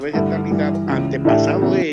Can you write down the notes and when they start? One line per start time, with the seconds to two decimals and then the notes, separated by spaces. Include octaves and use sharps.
0.13 G2 D3 A3 E4 A4
0.51 G2 E3 G3
0.87 C#2 C#3 E3
1.25 A2 E3 A3 D4 G4
1.62 C#3 E3 B3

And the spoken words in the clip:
veces están ligados a antepasados de